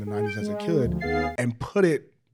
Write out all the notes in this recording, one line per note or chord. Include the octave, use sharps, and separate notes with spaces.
G#4
G6 D7
G#3
D2 F3
D#2 B3 G#4 F5 A6 C7